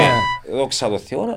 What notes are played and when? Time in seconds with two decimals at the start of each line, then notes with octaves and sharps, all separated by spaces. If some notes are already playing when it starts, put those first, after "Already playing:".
Already playing: B5